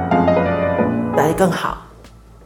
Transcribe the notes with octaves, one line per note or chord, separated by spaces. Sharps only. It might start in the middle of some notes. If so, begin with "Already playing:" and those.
Already playing: F#1 F2 F3 F#5
F#1 F2 F3 G#3 F5
D#5
B4
D5
D5
A#1 A#2 G#3 B4
G#4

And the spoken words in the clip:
来的更好。